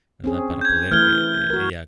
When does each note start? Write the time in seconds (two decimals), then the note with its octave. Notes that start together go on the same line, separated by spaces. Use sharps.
0.24 C4 C#4 G#4
0.61 G6 G#6
0.91 E3 A3 E4 F6 G#6 G7
1.50 F#4 A#4